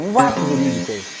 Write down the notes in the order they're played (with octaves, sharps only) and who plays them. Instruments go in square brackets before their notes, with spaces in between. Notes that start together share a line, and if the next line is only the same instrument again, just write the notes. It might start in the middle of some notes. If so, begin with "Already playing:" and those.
[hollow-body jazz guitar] C#3
A2
F2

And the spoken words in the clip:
um vácuo jurídico aí.